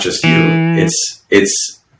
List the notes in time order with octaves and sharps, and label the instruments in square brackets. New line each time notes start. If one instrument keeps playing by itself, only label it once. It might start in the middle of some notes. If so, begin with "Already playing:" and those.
[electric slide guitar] E3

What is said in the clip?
just you. It's it's